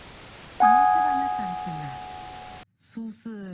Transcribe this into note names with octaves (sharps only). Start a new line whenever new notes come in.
F#5 G#5 D#6 G#6